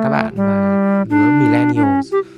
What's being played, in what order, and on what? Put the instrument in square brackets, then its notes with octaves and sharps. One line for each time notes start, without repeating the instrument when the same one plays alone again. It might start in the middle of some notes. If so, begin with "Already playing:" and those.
Already playing: [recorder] A3
G3
D4
D4
C#4
G4